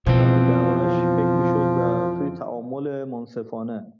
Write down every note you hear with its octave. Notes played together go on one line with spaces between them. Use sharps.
F2 B2 E3 F3 C4